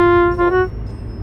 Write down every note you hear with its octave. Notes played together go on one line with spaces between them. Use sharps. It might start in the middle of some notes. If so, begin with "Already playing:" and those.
Already playing: F4
F4
F#4